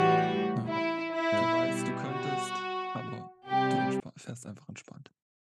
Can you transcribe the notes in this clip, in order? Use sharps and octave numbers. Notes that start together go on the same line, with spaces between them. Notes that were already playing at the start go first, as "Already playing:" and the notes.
Already playing: A2 E3 G3 F#4
E4
E4
B2 G3
F#4
C3 G3 G4